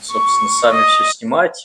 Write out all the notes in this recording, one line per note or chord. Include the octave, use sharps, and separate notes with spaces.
C#6
D#5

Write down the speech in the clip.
собственно, сами все снимать